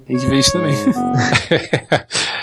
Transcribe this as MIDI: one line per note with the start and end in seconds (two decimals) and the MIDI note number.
0.15 0.96 73
0.53 0.88 44
0.95 1.31 30
0.95 1.32 59